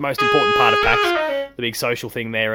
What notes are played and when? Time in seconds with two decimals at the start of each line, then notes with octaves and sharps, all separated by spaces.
0.18 G#4
0.83 A#4
0.92 G#4
1.03 F4
1.16 D#4
1.28 C#4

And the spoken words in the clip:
most important part of PAX, the big social thing there.